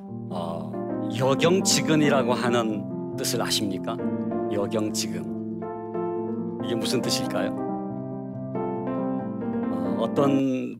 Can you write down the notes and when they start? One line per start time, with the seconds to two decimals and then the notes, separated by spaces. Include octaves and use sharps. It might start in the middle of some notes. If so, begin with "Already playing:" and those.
Already playing: G3
0.08 A#2
0.30 G3
0.52 A#2
0.73 G3 D4 F4
0.89 C4 D#4
0.95 A#2
1.17 G3
1.22 C4
1.38 A2 A#3
1.61 G3
1.71 C4
1.82 A2
2.03 G3 A#3 D4
2.26 A2
2.47 G3
2.69 C3
2.90 F3
3.12 C3
3.33 F3
3.55 C3
3.78 F3
3.99 A2 A#3 D4
4.21 F3
4.31 D4 F4
4.42 A2
4.64 F3
4.86 A2
5.08 F3
5.29 A2
5.51 F3
5.62 F4 A4
5.72 A2
5.94 F3 F4 A4
6.16 A2
6.27 A#3
6.38 F3
6.59 C3 C4
6.81 G3 A#3
6.91 D4
7.03 C3 C4
7.24 G3 C4 D#4
7.46 C3
7.57 D#4 G4
7.68 G3
7.90 C3
8.12 G3
8.33 C3
8.55 G3 F4 A4
8.77 C3
8.87 C4
8.97 G3
9.19 A2 C4
9.41 G3 A#3
9.53 A#3
9.63 A2 C4
9.85 G3 A#3 D4
10.06 A2
10.17 C4 D#4